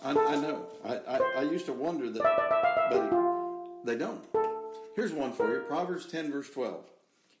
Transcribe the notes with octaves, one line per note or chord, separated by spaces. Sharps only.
A4
C5
D5
E5
D5
E5
F5
E5
G4
F4
A4
A#4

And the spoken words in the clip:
I, I know. I, I, I, used to wonder that, but they don't. Here's one for you Proverbs 10, verse 12.